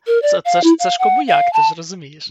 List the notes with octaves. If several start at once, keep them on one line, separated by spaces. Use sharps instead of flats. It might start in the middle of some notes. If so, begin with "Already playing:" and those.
A#4
D5
F5
E4
F5
F#5
F5
A5